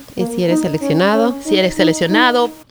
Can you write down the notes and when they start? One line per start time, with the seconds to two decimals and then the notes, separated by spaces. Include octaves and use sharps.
0.18 A#3
0.49 D#4
0.81 C#4
1.13 C#4
1.46 D#4
1.78 D#4
2.10 D#4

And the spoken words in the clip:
¿Y si eres seleccionado? Si eres seleccionado,